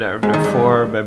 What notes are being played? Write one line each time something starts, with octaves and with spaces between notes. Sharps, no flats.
G#2
D#3
G2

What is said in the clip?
daar, daarvoor bij